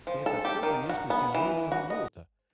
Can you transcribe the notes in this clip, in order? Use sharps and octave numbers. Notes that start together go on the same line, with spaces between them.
F3
A4
G4
D#3
F#4
B3
E3
F#4
D#5